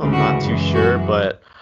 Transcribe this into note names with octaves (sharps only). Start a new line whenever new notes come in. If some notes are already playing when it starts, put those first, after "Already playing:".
Already playing: D2 C#3 E3 G#3
F#4
F#2 E3 G#3
F#4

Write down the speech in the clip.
I'm not too sure, but